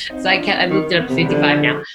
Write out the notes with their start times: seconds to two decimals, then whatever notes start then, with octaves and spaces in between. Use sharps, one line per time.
0.09 C4 D#4
0.24 D4 F4
0.39 C4 D#4
0.55 C4 D#4
0.70 D#3
0.99 B3
1.09 C3 C4
1.18 G3 B3
1.24 C3
1.29 D3 F3 G#3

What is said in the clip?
so I kept, I moved it up to 55 now.